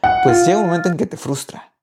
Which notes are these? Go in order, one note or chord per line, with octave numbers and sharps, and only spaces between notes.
F#5
F4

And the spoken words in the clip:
pues llega un momento en que te frustra.